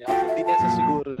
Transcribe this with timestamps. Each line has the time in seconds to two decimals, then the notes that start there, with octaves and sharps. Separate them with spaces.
0.08 F4 F#4 A4 G5
0.28 E5
0.45 A5
0.59 F#2 A#2 F3